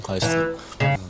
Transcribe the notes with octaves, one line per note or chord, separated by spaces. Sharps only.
E3
C#3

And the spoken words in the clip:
返しさん。